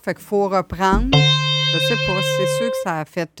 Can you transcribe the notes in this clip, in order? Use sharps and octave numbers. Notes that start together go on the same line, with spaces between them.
F#1
D3 C5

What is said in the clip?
Fait qu'il faut reprendre. Je sais pas, c'est sûr que ça a fait...